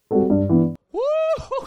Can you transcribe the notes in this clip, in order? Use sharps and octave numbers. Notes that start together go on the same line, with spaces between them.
G3 C4 F#4 A4
G2
E3 B3 D4